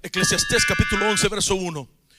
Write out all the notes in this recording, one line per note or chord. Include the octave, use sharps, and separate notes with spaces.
D6 G#6 A6 F7 G7
F#6 G6 C7 D7 E7 F#7
E6